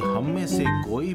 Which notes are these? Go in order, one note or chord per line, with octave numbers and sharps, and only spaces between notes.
G3 B4 C#6
C#4
F#3 C#4 F#4
G2 D3 A5 C6 G6 A#6